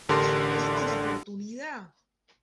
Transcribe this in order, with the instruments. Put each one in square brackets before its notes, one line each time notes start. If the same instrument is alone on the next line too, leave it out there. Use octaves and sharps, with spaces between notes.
[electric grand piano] A1 D3 D4 G4 A#4 C6